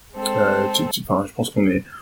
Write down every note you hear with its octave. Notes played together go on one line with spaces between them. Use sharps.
G#3 C4 A4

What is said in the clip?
euh, tu, tu, je pense qu'on est,